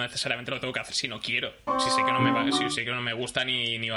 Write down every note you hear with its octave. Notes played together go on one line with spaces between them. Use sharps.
C4 D5 C6 C#6
F#2 A#2 C#3
D3 F#4 D6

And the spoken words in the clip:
necesariamente lo tengo que hacer si no quiero. Si sé que no me va, si sé que no me gusta ni, ni va